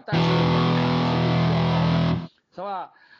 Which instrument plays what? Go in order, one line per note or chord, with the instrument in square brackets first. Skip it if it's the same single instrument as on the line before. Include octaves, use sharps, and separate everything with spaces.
[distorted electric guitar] E2 B2